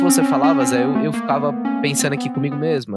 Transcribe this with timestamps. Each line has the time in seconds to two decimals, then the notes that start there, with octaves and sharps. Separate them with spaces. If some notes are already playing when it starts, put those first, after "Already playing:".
Already playing: C#4
0.09 C4
0.21 C#4
0.26 C4
0.44 C#4
0.60 C4
0.78 B3
0.95 A3
1.14 A#3
1.30 B3
1.65 C#4
1.99 C4
2.17 B3
2.34 C4
2.52 B3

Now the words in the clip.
você falava, Zé, eu, eu ficava pensando aqui comigo mesmo.